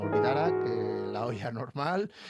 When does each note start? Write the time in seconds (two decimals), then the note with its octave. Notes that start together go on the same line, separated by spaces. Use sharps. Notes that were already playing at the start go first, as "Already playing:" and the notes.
Already playing: G#2 E3 A#4
0.12 G#4
0.45 F#4